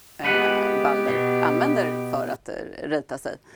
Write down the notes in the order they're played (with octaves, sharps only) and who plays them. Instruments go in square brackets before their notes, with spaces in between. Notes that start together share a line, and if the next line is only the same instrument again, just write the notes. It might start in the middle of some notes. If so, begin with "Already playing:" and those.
[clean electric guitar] G#3 B4 F#5 [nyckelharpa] B3 G4
[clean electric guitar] B2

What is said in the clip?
eh, Balder använder för att eh, rita sig